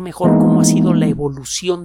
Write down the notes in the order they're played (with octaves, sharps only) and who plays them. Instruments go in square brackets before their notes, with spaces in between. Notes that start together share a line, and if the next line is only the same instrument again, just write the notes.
[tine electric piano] E3 G#3 A#3 B3 D#4 E4